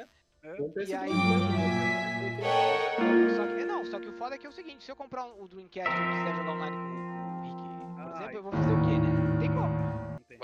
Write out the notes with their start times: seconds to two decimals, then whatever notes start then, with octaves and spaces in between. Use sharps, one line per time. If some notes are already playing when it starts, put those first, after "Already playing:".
1.09 G2 F#3 F4 G5 D6
1.52 A#2 E5 G#5 B6
2.42 A4 A#4 C#5 D#5 F#5 G5
2.98 A#3 F4
5.86 F3 C4 A#4 E5
8.52 G#1 D#2 A2